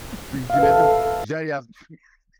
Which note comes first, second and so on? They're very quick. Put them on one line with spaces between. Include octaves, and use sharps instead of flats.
F5 E5 B4 A4